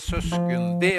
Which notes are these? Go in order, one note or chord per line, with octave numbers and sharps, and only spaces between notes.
F#3
F3
E3
F3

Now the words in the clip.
søsken det